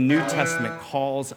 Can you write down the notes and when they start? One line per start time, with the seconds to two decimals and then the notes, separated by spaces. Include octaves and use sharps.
0.09 D3
0.16 C3
0.23 F#2
0.30 E3